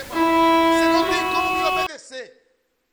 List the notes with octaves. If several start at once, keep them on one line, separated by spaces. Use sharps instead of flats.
E4
F#4